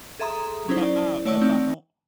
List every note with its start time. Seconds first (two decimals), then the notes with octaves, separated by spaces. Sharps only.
0.19 G#4 A4 E5 A#5 C6 D#6
0.68 F#3 C#4 D#4 E4 C5
0.82 D5
1.25 A3 C#5 D5 F#5 C#6 E6
1.42 A3 C4 D#4